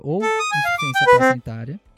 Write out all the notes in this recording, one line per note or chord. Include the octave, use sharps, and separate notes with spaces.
A4
D#6
G#5
F5
D6
G5
B4
C4